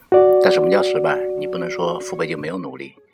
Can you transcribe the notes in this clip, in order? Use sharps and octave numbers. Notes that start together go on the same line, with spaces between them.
F#4 D5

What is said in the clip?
但什么叫失败？你不能说父辈就没有努力，